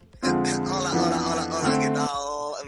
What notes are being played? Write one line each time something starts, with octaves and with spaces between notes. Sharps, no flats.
F2 D3 G#3 C4 F4
F2 E3 B3 D4
D3 A3 C4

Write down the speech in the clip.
Hola, hola, hola, hola, ¿qué tal?